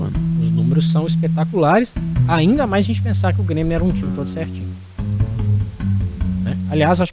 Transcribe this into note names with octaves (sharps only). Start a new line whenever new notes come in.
E3
E3
B2
G2
F#2
G2
F#2
G#2
A2
G#2
F2
G2
F2
F#2